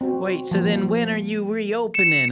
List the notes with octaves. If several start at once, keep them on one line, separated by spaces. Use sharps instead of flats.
C4 F#4
F3 A#3
C#7 E7